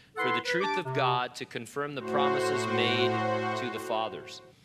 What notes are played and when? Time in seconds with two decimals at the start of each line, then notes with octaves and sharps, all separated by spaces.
0.17 E4 A4 B4 F#5 C6
0.45 B4
0.61 D4 G4 A5 D6
0.83 C3
1.97 A2 F#4 C5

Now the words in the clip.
for the truth of God to confirm the promises made to the fathers.